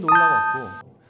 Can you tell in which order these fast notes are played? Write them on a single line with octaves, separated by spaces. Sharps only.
D#6 A5 G6